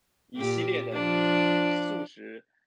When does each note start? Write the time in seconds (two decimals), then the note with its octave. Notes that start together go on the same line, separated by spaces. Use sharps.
0.37 A#2 G4
0.93 F3 D4